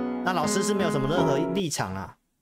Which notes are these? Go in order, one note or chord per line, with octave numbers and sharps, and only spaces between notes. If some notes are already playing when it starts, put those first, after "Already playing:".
Already playing: B1 B2 F#3 B3 C#4 G#4
G#3
G#3
C#3 E3 F#3 C#4 E4 A#4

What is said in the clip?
那老师是没有什么任何立场啊，